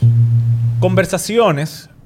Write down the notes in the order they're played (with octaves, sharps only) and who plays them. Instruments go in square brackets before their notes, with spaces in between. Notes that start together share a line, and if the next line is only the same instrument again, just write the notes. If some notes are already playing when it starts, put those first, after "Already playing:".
[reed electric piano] A#2